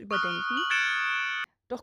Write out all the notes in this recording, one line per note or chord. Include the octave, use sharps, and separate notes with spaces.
C#6 D#6 F6 F#6
F#7
F#6 G#6 A6 C#7 D7 E7